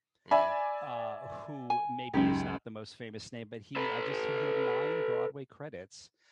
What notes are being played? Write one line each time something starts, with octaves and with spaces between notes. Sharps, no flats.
D5 E5 G#5 B5
G#5
C#2 F#2 D#4 G4
A4 B4